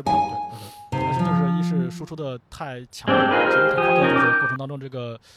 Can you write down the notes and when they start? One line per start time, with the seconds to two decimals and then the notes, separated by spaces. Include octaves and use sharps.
0.06 G#5
0.92 C3
1.19 F3
3.08 G#3 C4 D4 G4 A4
3.31 D#4 F4 G#4 A#4 B4
3.46 G#3 G4 C5 F6
3.77 F3 G4 G#5 D#6
4.01 C#4 D#4 A#4 A#5
4.16 D6 D#6 G6